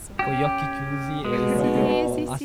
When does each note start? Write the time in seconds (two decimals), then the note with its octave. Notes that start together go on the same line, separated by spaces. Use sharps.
0.19 C#4 G4
1.24 B2 G#3